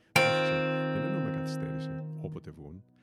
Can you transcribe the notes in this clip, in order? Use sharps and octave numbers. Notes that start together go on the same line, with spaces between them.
D#3 C4 F4 G5